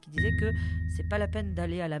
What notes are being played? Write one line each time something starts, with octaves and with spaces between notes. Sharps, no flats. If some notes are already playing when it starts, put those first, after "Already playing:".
G#1 E2 A#6